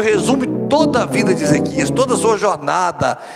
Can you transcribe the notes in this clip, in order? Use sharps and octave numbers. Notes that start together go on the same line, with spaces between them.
D#2 D3 F#3 A3 E4
B2 F#3 A3 D#4
F2 C#3 E3 A3 D4
C3 D#3 G#3 B3 C4
F#2 D#3 G3 B3 D4
D2 C#3 E3 C4
G2 E3 G3 C4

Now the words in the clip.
resume toda a vida de Ezequias, toda a sua jornada.